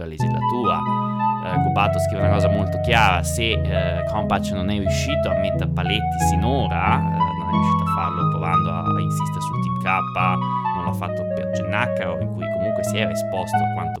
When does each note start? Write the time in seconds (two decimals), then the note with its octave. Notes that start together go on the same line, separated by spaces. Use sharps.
0.19 B2 G#3 A5
0.41 B5
0.64 D#6
0.85 B2 G#3 B5
1.19 A5
1.52 F#2 C#3 E3 F#5
1.86 E5
2.19 F#2 C#3 E3 D#5
2.31 E5
2.43 D#5
2.86 E2 C#3 E3
3.52 E2 C#3 E3 D#5
3.75 E5
3.97 D#5
4.19 E2 C#3 G#3
4.86 E2 C#3 G#3 E5
5.08 E5
5.31 D#5
5.53 E2 C#3 E3
5.85 F#5
6.20 E2 C#3 E3 G#5
6.86 F#2 E3 G#3 A5
7.20 B5
7.52 F#2 E3 G#3 C#6
7.70 C#6
7.86 E6
8.03 D#6
8.19 G#2 D#3 G#3 D#6
8.53 D#6
8.86 G#2 D#3 G#3 D#6
9.20 B5
9.53 B2 F#3 C#6
9.86 D#6
10.08 D#6
10.20 B2 F#3 C#6
10.41 B5
10.65 A5
10.86 G#2 F#3
11.08 D#5
11.30 C#5
11.53 G#2 F#3 D#5
11.86 C#5
12.20 A2 G#3
12.42 E5
12.65 D#5
12.86 A2 G#3 E5
13.03 E5
13.36 A5
13.53 A2 G#3 F#5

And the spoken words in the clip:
della legislatura eh, Gobato scrive una cosa molto chiara, se eh, Compatch non è riuscito a mettere paletti sinora, eh, non è riuscito a farlo provando a, a, insistere sul Team K, non l'ha fatto per Gennaccaro, in cui comunque si era esposto a quanto